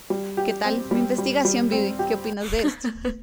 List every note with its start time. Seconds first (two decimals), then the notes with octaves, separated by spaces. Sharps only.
0.10 G3
0.37 G4
0.65 C4
0.91 G3
1.18 G3
1.45 G3
1.72 C4
1.99 G4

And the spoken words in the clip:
¿Qué tal mi investigación, Vivi? ¿Qué opinas de esto?